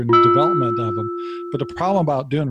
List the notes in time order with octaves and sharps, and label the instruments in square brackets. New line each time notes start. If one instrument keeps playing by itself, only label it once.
[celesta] F4 E6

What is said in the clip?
in development of them. But the problem about doing